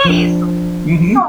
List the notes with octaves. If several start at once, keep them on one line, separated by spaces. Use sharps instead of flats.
F3 D4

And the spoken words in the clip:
é isso? Uhum. São